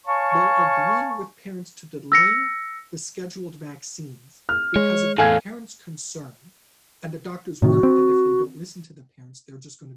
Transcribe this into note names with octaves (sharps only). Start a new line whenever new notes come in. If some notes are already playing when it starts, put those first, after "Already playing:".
C#5 F5 G#5 A5 C#6
E6 A#6 C#7
F6
G#3 C#5
E2 A2 A4 F5 G#5 G#6
A2 C3 D#3 F#4
C4